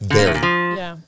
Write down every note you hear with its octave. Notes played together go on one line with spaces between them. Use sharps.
D3
A#3
A2
A#2
F3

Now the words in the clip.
very Yeah.